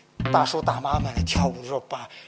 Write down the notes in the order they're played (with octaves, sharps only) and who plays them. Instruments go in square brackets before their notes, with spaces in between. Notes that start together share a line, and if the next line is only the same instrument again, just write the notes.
[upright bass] A#2
C3
A#2
A#2
A2
E2
F2